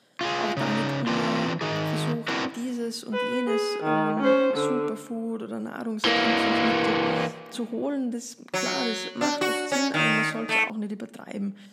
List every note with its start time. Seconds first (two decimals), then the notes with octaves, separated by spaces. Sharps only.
0.21 F4 F#4 G#4
0.57 C#3 D#4
1.07 E3 C4 D4 F4
1.61 D#3 G#4
2.28 C4 D4 E4 F#4 A#4 B4
3.13 B4
3.47 G#4
3.84 D#3
4.20 C#4 C5
4.54 D3
6.05 E3 A#3
8.54 F#3
9.21 D4
9.41 F#4
9.72 C#4
9.94 D#3
10.49 A3